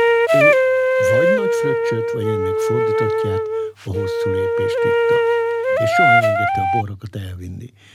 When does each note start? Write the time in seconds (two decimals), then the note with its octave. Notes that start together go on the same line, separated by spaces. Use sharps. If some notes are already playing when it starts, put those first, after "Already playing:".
Already playing: A#4
0.28 E5
0.41 D5
0.53 C5
1.38 A#4
2.23 A4
3.94 A#4
4.74 C5
4.78 A#4
5.64 C5
5.77 E5
5.92 F5
6.22 E5
6.36 F5
6.49 G5